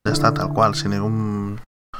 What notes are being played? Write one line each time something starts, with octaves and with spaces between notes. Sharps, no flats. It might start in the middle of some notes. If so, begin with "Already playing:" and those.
D3 E4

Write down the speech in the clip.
Ya está tal cual, sin ningún...